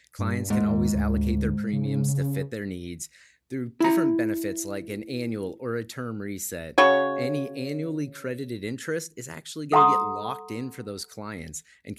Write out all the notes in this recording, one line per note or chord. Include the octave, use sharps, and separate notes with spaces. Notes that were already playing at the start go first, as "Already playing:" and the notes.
G2
D#2 G#2
D2
C#3
E4 A#5
C#3 F#4 C#5
A4 F#5 A#5 C6 D#6